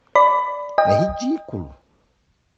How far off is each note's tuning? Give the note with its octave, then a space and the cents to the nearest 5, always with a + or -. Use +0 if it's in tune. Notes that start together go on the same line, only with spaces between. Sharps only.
D5 -5 B5 +20
D#5 +0 G5 +35